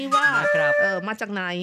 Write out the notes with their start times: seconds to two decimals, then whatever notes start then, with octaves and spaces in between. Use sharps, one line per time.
0.12 D#6
0.22 G#6
0.33 F6
0.43 D5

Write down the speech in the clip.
ว่านะครับเออมาจากไหน